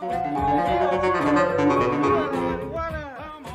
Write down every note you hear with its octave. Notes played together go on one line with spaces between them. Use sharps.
F#3 F5
F3 F#5
D3 F#5
C#3 G#5
D3
D5
F3 F5
F#3 F5
F#3 D5
F#3 D5
F#3
F3
C#3
D3
F3 C#5
B4
D3 F4
C#3 F#4
B2 A4
D3
C#3 G#4
F2
F2 A4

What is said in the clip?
¡Viva Chile! ¡Viva la marihuana!